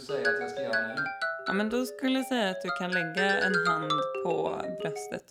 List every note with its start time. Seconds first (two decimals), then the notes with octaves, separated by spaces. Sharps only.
0.09 G#4
0.24 G#4 F#6 G#6
0.41 F#5
0.57 C#5
0.73 E5 F#6 G#6
0.90 G5
0.97 F6 G6
1.06 G5
1.22 E5 E6 F#6
1.39 G4
1.46 E6 F#6
1.55 C5
1.70 G#4
1.87 D5
2.03 D5
2.20 G5
2.37 E5
2.53 C#5
2.68 F5 D#6 F6
2.85 C5
2.92 F#6 G#6
3.01 F5
3.17 G#4 G6 A6
3.29 B4 G6 A6
3.41 F#6 G#6
3.50 G#4 F6 G6
3.66 F5 D#6 F6
3.83 C5
3.90 D6 E6
3.98 C5
4.15 G4
4.31 G4
4.47 G4
4.64 D#5
4.80 G#4
4.96 F#5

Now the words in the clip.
säga att jag ska göra nu? Ja, men då skulle jag säga att du kan lägga en hand på bröstet